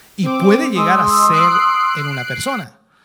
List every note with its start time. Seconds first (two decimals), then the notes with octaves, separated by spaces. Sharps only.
0.23 C4 D6
0.76 G#3 C6 D#6 E6
1.32 F#6 C7 D7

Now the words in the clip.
y puede llegar a ser en una persona.